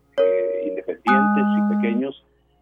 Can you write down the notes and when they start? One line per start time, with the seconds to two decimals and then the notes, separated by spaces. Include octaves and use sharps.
0.18 A#4 C#5
1.07 G#3 G#5 D#6 F#6